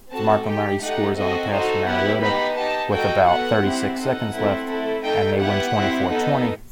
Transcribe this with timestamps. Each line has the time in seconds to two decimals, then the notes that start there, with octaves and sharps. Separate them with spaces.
0.10 C4 F#4 A4 A5
0.45 D#4 G4 G5
0.80 A3 D#4 G4 F#5
1.16 C4 F#4 A4 D#5
1.51 D#4 F#4 A4 C5
1.86 B3 E4 G4 F#5
2.21 B3 D#4 G4 B5
2.57 D#4 G4 A5
2.91 D#4 F#4 A4 G5
3.27 B3 F#4 A4 F#5
3.63 C4 E4 G4
3.97 D#4 A4 F#5
4.33 A3 C4 E4 A4
4.69 A3 E4 A4
5.03 A3 D#4 A4 G5
5.38 B3 E4 G4 F#5
5.74 C4 E4 G4
6.09 B3 D#4 A4